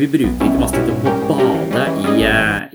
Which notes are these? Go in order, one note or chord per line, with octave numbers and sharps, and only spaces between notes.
B1
B2 G3 C#4 E4
B1
B2 G3 C#4 E4
G#2
G3 C#4 G4 A#4
G#2
G3 C#4 G4 A#4
E3
G3 C#4 G#4 D#5
E3
G3 C#4 G#4 D#5
G#1
E3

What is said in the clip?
vi bruker ikke masse tid på å bade i, eh,